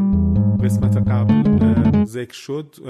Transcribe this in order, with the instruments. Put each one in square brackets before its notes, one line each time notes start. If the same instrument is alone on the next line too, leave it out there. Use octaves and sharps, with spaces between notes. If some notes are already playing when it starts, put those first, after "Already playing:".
Already playing: [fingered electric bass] G3
E2
G#2
G#2
G#2
G#2
D3 A3
G#3
F#2
A3
D3 A#3
A3
G#3